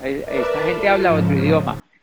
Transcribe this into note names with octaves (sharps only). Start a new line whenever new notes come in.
A#4 B4 D5 E5 A5 D6
F4 A4
G#2 C#3 F3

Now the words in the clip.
e, esta gente habla otro idioma.